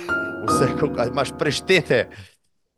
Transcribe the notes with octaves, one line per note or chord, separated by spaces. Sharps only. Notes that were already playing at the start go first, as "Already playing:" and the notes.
Already playing: F3
F6
D#2 C#3 F#3 B3 D#4 D#6